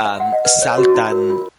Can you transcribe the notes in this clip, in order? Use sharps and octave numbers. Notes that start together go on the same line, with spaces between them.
E5
F#5
D#5
B4
C#5
F#4
E4
A#4
F4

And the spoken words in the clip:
saltan